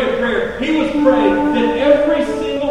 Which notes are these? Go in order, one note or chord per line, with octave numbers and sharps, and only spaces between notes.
D4
A4